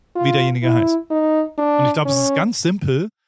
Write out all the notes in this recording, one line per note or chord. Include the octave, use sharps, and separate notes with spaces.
F4
E4
D#4
D4
C#4